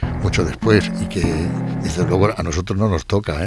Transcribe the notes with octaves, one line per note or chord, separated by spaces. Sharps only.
D1 B1 E2 B2
F3 A3
E2 C#3 A#3 D4
B2 E3 G3 C4
A#2 D3 D#3